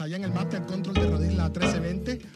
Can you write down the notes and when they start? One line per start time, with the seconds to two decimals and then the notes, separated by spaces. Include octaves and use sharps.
0.22 A#2 E3
0.96 E2 A#2 G#3 D4 G#4
1.62 D2 G2 C3